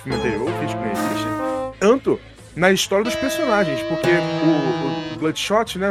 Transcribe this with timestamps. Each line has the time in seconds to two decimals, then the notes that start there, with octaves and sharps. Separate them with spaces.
0.10 C#2 A4 G#5
0.47 A2 F3
0.96 D#4
1.39 C4
3.05 E4 D#5
4.04 D#3 E3 D#4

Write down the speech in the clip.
filme anterior, finge que não existe, tanto na história dos personagens, porque o, o Bloodshot, né?